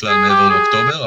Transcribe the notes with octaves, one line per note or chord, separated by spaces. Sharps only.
G#4
G4
G#4